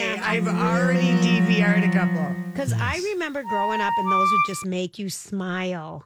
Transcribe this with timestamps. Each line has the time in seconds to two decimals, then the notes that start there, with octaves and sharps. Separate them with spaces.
0.25 F3 F#3
3.45 A#5
4.05 D6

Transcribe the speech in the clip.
TCM. I I've already DVR'd a couple. Because I remember growing up and those would just make you smile.